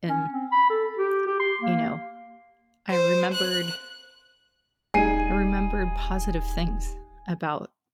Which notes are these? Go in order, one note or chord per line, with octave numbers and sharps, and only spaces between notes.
C#4
C4
B5
A4
G4
G4
C6
A#3
C5
F#6
D#1 G3 D#4 G#4 G#5 C7 D#7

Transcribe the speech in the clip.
and you know I remembered I remembered positive things about